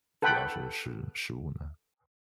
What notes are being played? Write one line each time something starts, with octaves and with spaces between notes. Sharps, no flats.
A4 B4 F#5 G5 B5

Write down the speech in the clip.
主要是食食物呢？